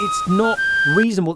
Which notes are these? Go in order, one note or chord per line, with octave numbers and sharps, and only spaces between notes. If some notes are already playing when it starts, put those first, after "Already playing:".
Already playing: D#6
D#6
F6
G6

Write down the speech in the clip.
it's not reasonable.